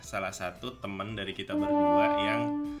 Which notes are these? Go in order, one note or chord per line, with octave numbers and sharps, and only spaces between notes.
D4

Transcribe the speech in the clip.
salah satu teman dari kita berdua yang